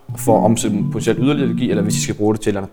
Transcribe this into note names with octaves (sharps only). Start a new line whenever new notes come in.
B2
F#3 A#3 C#4
B2
F#3 A#3 C#4
D3
F3 A#3
D3
F3 A#3
D3
F3 A#3
D3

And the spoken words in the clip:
for at omsætte potentielt yderligere energi, eller hvis I skal bruge det til eller andet